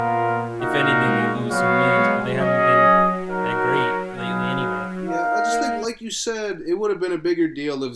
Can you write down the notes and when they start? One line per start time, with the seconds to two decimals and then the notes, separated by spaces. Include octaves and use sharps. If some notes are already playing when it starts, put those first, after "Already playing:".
Already playing: A#2 B3 F4 A#4 F5
0.61 D#4 F#4 A#4 F5
1.06 G#3
1.50 F#3 B3 F#4 C#5 F5
1.95 G#3
2.39 F#3 C#4 G#4 D#5
3.28 D#4 F#4 A#4
3.74 F#3
4.17 D#4 G#4 B4 F5
5.07 D#4 A#4 F5
5.51 A#3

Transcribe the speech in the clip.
if anything, they lose some wins, but they haven't been that great lately anyway. Yeah, I just think, like you said, it would have been a bigger deal if